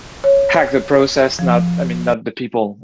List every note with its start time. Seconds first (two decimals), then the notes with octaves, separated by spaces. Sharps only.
0.24 C#5
1.39 F3